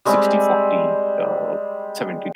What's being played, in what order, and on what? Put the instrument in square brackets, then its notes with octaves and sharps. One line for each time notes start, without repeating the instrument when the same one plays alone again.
[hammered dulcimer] G3 G#3 C4